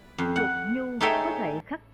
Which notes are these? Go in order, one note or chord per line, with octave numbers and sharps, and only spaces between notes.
F2
F#5
A3 D#4 G#4 C#5 E5 G5